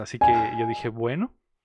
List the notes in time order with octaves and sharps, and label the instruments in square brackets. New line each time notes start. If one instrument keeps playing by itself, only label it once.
[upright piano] G#5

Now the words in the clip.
Así que yo dije, bueno,